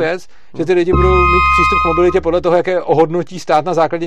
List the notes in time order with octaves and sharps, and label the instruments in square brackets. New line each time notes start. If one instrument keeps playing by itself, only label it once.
[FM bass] C#2 [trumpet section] C6 D#6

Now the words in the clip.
věc, hmm. že ty lidi budou mít přístup k mobilitě podle toho, jaké ohodnotí stát na základě